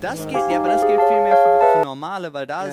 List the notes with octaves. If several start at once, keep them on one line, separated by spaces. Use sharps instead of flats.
D#4
G4 C5 F5 G#5
D#4
G4 C5 F5 G#5
G#4
C#5 F5 A5
G#4
C#5 F5 A5
G#4
B4 E5 A5